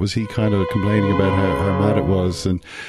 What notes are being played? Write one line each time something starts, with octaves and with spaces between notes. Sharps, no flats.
B4 C6
C#3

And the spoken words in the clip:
Was he kind of complaining about how, how mad it was?" And